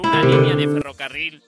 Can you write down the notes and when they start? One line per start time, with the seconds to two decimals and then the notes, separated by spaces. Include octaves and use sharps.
0.04 E4
0.13 D#3
0.23 C3
0.32 D3